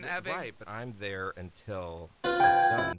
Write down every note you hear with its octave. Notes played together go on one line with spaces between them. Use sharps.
F4 B4
G5 G#6
E4